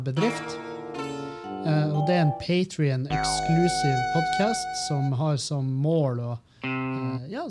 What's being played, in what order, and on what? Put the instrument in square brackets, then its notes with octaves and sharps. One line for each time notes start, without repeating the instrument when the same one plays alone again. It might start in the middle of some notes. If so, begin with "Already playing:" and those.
[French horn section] A#2 D3 [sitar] D#3 A#3 [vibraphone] E4
[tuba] C#3 [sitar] F4 A4
[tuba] G2 [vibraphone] F#5
[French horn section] E3 D5 [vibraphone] G5 G#5
[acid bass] G#1 [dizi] F#5
[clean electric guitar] C3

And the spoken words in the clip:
bedrift. og Det er en Patrion-eksklusiv podkast som har som mål å Eh, ja,